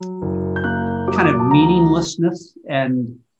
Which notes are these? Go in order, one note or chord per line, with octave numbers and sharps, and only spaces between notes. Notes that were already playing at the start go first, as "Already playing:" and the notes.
Already playing: F#3
F#1
G6
A#3 F#6
F#3 D6
D#6
D6
A5
D2 A#5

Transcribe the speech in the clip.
kind of meaninglessness and